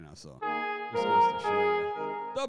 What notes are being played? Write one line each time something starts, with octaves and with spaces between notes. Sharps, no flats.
D#3 A#3 G#4
A#2 F3 G#3 A#4
D#3 G#3 G#4
C3 D#3 G#3 A#4